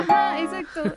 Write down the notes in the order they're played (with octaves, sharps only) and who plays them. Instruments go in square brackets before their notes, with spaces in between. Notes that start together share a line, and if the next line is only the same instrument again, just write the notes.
[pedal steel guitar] G#3 C#4 G#4 [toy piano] F5 G#5